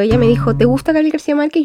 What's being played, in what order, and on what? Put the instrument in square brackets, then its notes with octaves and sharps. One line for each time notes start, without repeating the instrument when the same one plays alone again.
[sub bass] F1 [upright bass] C#3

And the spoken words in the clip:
Ella me dijo, ¿te gusta Gabriel García Márquez?